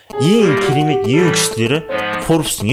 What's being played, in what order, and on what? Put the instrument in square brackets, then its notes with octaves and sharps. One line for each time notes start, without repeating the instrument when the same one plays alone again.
[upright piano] G#4
[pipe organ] A#2 G3 A#3 [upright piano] G4
[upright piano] F#4
G4
[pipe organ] A2 E3 G3 [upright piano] A4
[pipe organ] G#2 F3 G#3 B3 [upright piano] C5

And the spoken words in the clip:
ең керемет ең күштілері форбстың